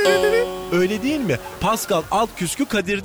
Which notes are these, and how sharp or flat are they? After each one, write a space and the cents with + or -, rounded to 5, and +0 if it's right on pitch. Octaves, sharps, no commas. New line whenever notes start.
F#3 +0 C#4 +0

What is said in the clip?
ne ne ne? Öyle değil mi? Pascal alt küskü Kadir